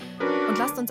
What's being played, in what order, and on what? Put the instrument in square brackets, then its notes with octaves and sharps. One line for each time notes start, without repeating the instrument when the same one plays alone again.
[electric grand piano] C#4 A#4 B4 [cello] D4 [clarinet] F#4 [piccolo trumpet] D6